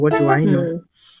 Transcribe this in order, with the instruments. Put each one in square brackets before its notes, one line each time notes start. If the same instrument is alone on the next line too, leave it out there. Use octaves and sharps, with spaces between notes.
[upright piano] E4 [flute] A4
[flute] G4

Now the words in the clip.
What do I know? Mm,